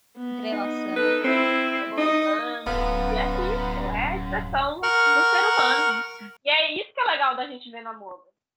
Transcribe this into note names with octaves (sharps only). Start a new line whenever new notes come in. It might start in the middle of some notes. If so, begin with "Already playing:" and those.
B3
D#4
D#4 A4 B4
C4 E4
D#4 D#5
D1 F#2 B3 F5
A#4 F#5 C#6 F6